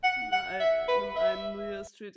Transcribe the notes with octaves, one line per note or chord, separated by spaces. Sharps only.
F#5
F#5
E5
B4
E5